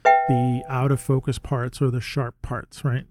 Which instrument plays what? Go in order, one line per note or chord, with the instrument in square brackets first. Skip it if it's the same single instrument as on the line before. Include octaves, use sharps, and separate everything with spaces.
[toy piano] B4 E5 G5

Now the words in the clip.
the out of focus parts or the sharp parts, right?